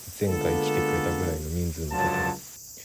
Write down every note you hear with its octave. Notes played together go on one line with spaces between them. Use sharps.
D3 G#3 A#3 B3 F4 A4
C#2 F#2 D3 F3 F#3 A5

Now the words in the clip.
前回来てくれたぐらいの人数の方が